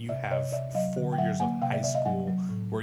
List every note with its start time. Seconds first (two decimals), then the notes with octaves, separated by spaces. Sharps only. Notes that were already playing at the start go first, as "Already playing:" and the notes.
0.09 C3 D5 E5
0.30 C3 C#5 D#5
0.52 C3 D5 E5
0.75 F#3 D#5 F5
0.97 D3
1.12 G5
1.18 F#3 E5 F#5
1.40 A#3 F#5 G#5
1.62 C3 F5 G5
1.73 D5 E5
1.83 C3 D5 E5
1.95 D#5 F5
2.05 F#3 F#5 G#5
2.27 F#3
2.49 A2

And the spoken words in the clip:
you have four years of high school where